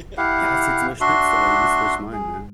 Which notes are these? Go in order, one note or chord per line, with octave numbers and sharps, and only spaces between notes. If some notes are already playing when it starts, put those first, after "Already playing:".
E4 G4 F5 F#5
D4 F#4 E5 C6
G#4